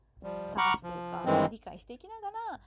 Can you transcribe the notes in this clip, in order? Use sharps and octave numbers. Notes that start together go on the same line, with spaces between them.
F3 G3
F#5 A#5 B5 C#6 D6 F6
F3
G2 D#3 E3 G#3 C4